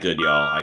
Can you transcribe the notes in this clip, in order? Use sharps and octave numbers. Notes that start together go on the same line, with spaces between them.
D6 F6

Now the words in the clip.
good, y'all. I